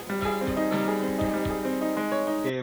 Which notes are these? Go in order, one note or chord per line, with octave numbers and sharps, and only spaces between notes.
G3
G#4
C4
D#4
G3
G#4
C4
D#4
G3
G#4
C4
D#4
G#3
C#5
D#4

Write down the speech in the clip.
Que